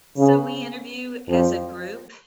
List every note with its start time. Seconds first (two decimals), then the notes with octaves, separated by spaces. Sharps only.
0.17 C#3
1.28 F2 F3